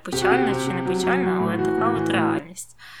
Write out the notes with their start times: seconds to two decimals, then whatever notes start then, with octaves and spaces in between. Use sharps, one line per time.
0.12 C3 G4
0.22 F#4
0.31 C3 G4
0.49 C3
0.67 C3
0.86 F#3
1.03 F#3
1.22 F#3
1.40 A2
1.59 E3 F#4
1.77 A2
1.95 E3
2.13 A2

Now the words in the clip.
печальна чи не печальна, але така от реальність.